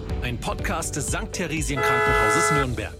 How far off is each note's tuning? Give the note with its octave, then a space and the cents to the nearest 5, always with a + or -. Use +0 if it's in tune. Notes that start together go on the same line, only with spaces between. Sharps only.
G#4 +40 B4 +0 E5 +25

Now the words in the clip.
Ein Podcast des St. Theresien Krankenhauses Nürnberg.